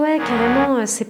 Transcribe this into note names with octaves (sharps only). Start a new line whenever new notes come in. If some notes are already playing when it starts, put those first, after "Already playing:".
D2 F#3 A#3 B3 G#4